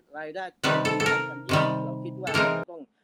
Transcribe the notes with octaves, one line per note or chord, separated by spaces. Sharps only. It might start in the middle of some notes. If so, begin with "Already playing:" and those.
C3 D#3 G3 B4
A4
A4
A#4
C3 D#3 G3
A4
E3 G#3 C4 D#4 A#4